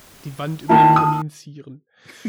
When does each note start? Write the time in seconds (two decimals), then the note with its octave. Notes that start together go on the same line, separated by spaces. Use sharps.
0.69 D#3 A#3 E4 A5
0.96 D#6